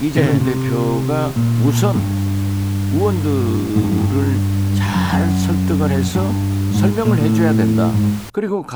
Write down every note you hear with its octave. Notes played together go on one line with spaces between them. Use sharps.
C3
C#3
C3
A#2
G2
G#2
G2
F#2
G2
F#2
F#2
G2
G#2
A#2
A2
G#2